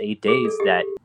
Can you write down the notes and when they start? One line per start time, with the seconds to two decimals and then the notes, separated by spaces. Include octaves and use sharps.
0.28 G#4
0.45 A4
0.60 G4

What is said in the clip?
eight days that